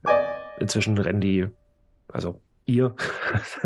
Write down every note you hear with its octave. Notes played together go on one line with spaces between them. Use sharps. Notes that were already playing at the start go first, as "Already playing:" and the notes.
D5 D#5 G#5 D6